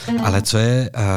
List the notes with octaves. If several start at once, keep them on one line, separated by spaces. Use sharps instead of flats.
A#3
A3